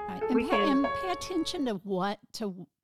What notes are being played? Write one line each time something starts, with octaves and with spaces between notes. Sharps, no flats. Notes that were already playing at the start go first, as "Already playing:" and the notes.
Already playing: G#4
A4
C#5
C#5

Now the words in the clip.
Right. And, pay, can, and pay attention to what to